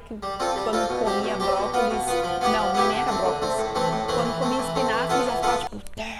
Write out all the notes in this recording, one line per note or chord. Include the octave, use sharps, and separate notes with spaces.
G3
C4 F4 A4
G3
C4 F4 A4
B2
G3 C4 G4
B2
G3 C4 G4
B2
B3 F4
B2
B3 F4
F3
B3 E4 G4
F3
B3 E4 G4
D3
A3 C4
D3
A3 C4
A2
E3 A3 C4
A2
E3 A3 C4
E3
A3 C4
E3
A3 C4
E3
B3 F4 A4
E3
B3 F4 A4